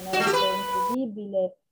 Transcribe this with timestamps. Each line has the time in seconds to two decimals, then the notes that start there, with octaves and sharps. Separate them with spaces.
0.13 F#4
0.20 A3
0.27 G4
0.33 B4